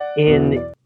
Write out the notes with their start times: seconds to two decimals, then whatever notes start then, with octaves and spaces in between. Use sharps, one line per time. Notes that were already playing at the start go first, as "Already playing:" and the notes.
Already playing: D5 F#5
0.27 E2 B2 F#3 B3 E4
0.56 D5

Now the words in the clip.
in